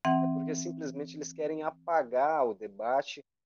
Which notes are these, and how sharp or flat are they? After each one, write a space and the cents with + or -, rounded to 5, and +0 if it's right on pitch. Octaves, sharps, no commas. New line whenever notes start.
E3 +0 C4 +0 F#5 +25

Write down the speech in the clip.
é porque simplesmente eles querem apagar o debate